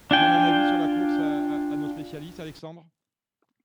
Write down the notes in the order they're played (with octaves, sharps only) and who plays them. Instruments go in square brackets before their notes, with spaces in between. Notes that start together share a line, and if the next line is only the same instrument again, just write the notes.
[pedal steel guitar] D4 F4 G5 G#5